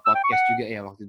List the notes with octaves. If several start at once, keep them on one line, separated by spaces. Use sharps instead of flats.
E6
G5
C#6
F#5